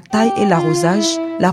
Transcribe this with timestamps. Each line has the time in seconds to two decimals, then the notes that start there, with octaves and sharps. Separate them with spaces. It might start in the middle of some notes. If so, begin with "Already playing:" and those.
0.12 G4
0.53 F4
0.93 E4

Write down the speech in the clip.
taille et l'arrosage, la